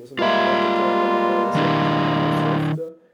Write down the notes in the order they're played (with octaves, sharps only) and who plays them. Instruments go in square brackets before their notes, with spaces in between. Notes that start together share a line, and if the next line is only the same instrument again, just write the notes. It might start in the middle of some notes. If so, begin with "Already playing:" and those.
[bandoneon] G3 G#3 A#3 [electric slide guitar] F4 E5
[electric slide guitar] D#3 D4 E4